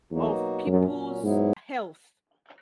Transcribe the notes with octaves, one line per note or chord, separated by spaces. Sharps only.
E2 B2 F#3 A#3 D#4 F#4
F#2 A#2 F#3 C#4
G#2 B2 F#3 B3 E4